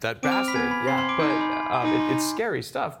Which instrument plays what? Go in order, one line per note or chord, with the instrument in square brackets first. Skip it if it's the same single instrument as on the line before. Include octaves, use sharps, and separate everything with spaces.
[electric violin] C4 [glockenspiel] D6 D7
[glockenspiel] F6 F7
B5 B6
[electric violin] B3 [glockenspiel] G#5 G#6
[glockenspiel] B5 B6
[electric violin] C4 [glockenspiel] C6 C7
[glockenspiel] C6 C7
D6 D7
[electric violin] D#4 [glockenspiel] G6
[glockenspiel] G#5
B5
G#5
B5
G#5
[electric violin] D#4 [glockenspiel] B5
[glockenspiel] C6